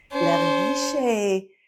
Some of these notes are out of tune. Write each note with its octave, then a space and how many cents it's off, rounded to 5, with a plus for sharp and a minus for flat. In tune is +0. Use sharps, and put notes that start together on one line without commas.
C#4 +45 C5 +0